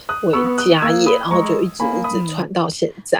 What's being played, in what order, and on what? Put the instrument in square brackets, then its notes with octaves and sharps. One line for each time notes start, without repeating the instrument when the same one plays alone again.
[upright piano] D#6 F#6
[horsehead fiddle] B3 [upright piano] C#6 E6
[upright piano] D#6 F#6
[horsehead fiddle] A#3 [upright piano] E6 G#6
[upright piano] B5 D#6
[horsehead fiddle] G#3 [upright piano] A#5 C#6
[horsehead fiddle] A#3 [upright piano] G#5 B5
[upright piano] B5 D#6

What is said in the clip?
为家业，然后就一直一直传到现在。